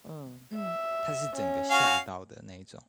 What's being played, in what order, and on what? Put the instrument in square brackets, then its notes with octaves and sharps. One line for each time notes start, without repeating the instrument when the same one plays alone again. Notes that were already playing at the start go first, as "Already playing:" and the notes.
[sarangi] E5
C#4
[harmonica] F#4 F5 G#5